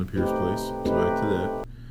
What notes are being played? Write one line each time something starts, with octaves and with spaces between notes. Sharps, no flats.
A3 C4 D#4 G4 B4
A3 C4 D#4 G4 B4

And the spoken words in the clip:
the purest place. So back to that.